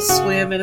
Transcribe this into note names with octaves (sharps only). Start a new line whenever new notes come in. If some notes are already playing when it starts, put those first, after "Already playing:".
Already playing: G#4
C#3 F#4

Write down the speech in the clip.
swim in